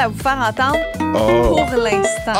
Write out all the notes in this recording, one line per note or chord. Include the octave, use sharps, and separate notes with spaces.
E5
D#4
F4
F5
A#4
G4
E5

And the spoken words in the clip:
à vous faire entendre Oh. pour l'instant.